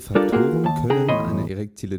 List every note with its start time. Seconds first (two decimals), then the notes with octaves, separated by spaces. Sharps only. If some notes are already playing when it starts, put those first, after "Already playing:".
0.15 G3 D4 F4 A4 A#4 D5
0.32 A#3 F4 F#4 G#4 A#4
0.64 D#2 A5
0.90 D3 G#4 G5 A#5
1.08 E2 A2 C#5 D#5 B5 C6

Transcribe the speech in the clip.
Faktoren können eine erektile